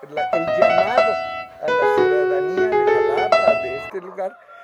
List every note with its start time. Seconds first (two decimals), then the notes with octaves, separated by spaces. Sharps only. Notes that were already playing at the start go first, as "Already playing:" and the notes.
0.17 F#5
0.33 E5
0.47 D#5
0.62 E5
0.70 F#5
0.78 E5
0.87 F#5
0.98 E5
1.68 B4
1.82 G#4
1.97 F#4
2.57 F#4
2.72 G#4
2.87 A4
3.17 F#5
3.32 E5
3.48 E5